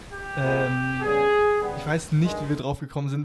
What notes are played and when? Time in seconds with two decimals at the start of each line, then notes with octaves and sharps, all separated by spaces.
0.12 G4
0.42 A#2 G#3 B3
1.02 C#3 G3 B3 G#4
1.62 C#3 G3 B3
2.21 G2 D#3 G#3